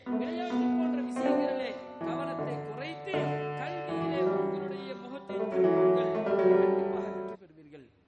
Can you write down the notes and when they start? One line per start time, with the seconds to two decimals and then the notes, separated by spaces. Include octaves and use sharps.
0.06 B3
0.12 A3
0.50 B3
1.16 C4
1.25 D4
2.01 E3
2.39 D3
3.14 D3
3.89 E3
4.01 E3
4.14 F#3
4.26 G3
5.29 G3
5.39 A3
5.52 F#3
5.64 E3
5.77 F#3
6.15 A3
6.26 G3
6.39 F#3
6.51 G3